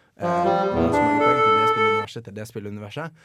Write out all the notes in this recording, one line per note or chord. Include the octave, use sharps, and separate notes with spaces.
F3
G3
E2
D4
A4
A4
A4